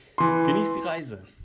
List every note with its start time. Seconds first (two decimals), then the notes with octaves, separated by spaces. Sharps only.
0.18 E3 C6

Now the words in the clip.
Genießt die Reise.